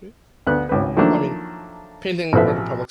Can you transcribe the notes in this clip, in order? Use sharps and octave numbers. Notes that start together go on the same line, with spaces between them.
D2 B3 F#6
G#1 C#2 B4
D#3 F3 F#3 A3 A#3 D4
A1 B2 F3 A4 B4 E5